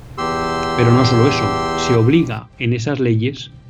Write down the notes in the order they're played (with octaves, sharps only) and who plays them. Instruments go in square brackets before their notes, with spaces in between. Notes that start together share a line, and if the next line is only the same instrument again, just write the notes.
[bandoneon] E2 G4 C6 E6